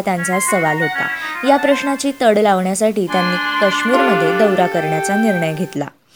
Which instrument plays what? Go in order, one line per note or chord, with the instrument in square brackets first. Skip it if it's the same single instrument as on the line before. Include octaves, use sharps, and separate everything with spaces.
[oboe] C#4
C6
F#4
A#5
F#5
C#4
E4
D#4
F4
F#5
A5
C5
[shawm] D4 [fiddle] G#5 [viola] C6
[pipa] F4 [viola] G4 [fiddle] A4
[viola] G4 [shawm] G5